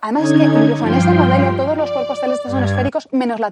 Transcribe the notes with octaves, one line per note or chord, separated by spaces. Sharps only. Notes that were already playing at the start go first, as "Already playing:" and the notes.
D3 C#4 D#4 G#6
G2 F3 F4 G5 C6
D5
G2 G#6